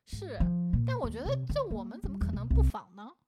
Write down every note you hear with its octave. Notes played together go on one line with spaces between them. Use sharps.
G#2
F3
A#2
D#2
C3
D3
A#3
G3
E2
B1
C2